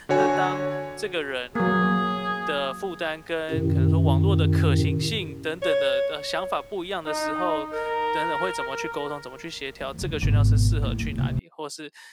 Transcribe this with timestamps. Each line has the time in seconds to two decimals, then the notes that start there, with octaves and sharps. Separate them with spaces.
0.09 D3 F#4 C#5 G#5
1.55 F#3 A#3 G#4
3.51 F#2 A2 C3 D#3
5.62 C#5
7.06 D#4
7.74 A#4
9.80 F3
9.99 F#2 D3
10.22 G#1 B2
10.82 A2 A#3
11.00 F1
11.18 C3 E3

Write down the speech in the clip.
那当这个人的负担跟可能说网络的可行性等等的的想法不一样的时候。等等会怎么去沟通，怎么去协调？这个宣教师适合去哪里，或是